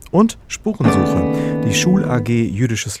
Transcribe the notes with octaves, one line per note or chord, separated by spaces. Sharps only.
D#2 C#3 A3 B3 D5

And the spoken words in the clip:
und Spurensuche. Die Schul AG Jüdisches